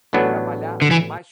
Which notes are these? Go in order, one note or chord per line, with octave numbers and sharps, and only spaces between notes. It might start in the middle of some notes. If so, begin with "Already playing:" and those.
A1 A2 F#3 B3 D4
D3
E3